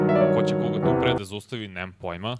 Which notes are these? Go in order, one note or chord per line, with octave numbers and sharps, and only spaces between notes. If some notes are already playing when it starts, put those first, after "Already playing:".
Already playing: G2 D#3 F#3
E5
D5
C#5
E2 C3 E3